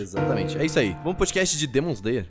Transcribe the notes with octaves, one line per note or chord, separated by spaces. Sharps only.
D2 D#3 B3 F4 A#4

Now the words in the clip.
Exatamente. É isso aí. Vamos pro podcast de Demon Slayer.